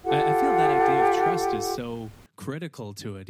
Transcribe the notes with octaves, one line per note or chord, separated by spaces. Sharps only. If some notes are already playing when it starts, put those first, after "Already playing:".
F4 G4 A4 F#5